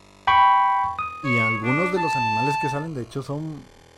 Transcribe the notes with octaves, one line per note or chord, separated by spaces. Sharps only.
G5 B5 C#6
D#6
C#5
D4
A5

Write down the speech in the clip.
Y algunos de los animales que salen de hecho son